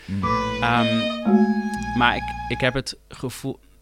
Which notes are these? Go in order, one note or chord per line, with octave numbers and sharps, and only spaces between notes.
A#1 A2 B4 D6
A#3 D#5
G#3 A3 F#4 G#5
A#1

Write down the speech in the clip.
Mm. Um, maar ik, ik heb het gevoel,